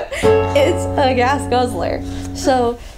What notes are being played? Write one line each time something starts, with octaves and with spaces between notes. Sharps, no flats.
F#2 A4 C#5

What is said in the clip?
it's a gas guzzler. So